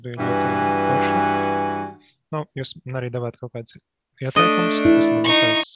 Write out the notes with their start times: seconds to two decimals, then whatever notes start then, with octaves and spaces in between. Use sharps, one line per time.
0.18 G2 E3 F#4 G#5
4.36 A3 D4 D#5
4.85 E4
5.24 D#4 C#6